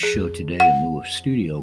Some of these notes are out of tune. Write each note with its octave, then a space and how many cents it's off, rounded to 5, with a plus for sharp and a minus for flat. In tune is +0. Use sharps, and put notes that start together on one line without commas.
G#4 +10
F#5 -15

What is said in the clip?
show today, in lieu of studio